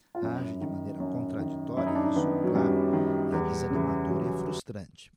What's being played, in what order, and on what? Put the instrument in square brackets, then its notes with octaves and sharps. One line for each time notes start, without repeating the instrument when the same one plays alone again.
[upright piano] F4
F#2 E4
D#3
F#2
D#3
F#2 E4
D#4
D4
D#4
D#3 B3
F#3
F#2 G3
D#3
E2
C#3 E3
E2 F#3